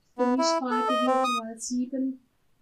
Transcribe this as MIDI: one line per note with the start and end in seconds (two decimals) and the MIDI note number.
0.18 0.34 59
0.38 0.58 64
0.71 0.88 69
0.88 1.06 75
1.07 1.24 60
1.24 1.38 87